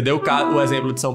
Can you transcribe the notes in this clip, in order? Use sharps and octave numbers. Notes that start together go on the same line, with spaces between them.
G4
B3
E4